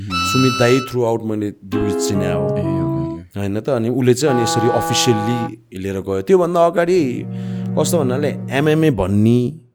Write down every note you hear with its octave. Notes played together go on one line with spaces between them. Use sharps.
E6 F#6
C4 E4 F4 G#4
C#3 G3 G#3 C#4
E4
E3
A#2 F#3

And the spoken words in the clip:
सुमित दाई थ्रु आउट मैले दिविज चिने हो। होइन त? अनि उसले चाहिँ अनि यसरी अफिसियल्ली लिएर गयो। त्योभन्दा अगाडि कस्तो भन्नाले एमएमए भन्ने